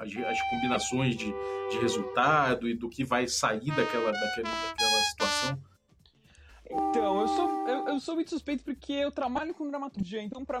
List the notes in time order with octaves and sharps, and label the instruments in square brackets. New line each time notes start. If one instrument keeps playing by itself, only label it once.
[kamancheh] G5
G4 B4
[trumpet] D#4
F#5
E4
G#5
D4
[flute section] D#4 G4 G5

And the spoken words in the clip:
às combinações de, de resultado e do que vai sair daquela, daquela, daquela situação? Então, eu sou, eu, eu, sou muito suspeito porque eu trabalho com dramaturgia, então para